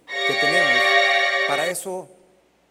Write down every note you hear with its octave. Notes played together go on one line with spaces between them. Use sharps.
G4 C#5 D5 F5 A#6 C#7